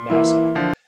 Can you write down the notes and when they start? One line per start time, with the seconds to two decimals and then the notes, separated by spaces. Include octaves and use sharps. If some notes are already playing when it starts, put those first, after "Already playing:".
Already playing: A#2
0.10 E3 A#3 E4
0.55 D3 F3